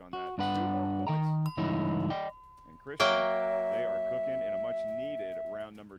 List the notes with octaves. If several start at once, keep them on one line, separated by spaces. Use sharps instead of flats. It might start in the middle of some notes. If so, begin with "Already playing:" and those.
F#4
G2 D4 B4 F#5
D#3 G5 A#5
C#2 G2 E3 D#4 E4 C#5
D5 D#5 G5
F#3 A#3 E5 G5